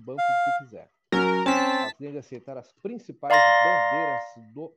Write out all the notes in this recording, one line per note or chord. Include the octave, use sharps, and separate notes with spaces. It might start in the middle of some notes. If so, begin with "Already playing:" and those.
F5
F#3 C#4 A#4
C4 C#4 A5 B6
D5 F5 A#5 C6 A6 A#6